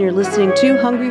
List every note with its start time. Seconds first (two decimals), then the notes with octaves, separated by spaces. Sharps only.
0.22 F#4
0.31 G#4
0.39 G4
0.47 C#5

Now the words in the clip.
you're listening to Hungry